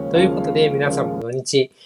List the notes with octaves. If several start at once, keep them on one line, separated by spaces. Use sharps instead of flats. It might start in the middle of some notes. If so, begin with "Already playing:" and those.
Already playing: D#2 C#3 F3 G#3 C#4
D#2 C#3 F3 G#3 F4 F5
D#2 C#3 F3 G#3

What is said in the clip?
ということで皆さんも土日